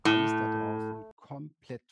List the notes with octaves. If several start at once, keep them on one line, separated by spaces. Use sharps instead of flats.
A2